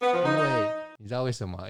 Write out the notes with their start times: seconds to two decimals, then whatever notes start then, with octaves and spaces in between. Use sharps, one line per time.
0.02 B3
0.13 F3
0.25 D#4
0.36 D#4